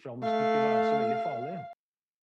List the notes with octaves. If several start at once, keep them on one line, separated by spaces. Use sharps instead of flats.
A3 F5